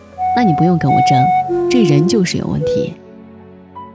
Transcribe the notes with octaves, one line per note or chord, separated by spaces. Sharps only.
F#5
F#5
F4
B4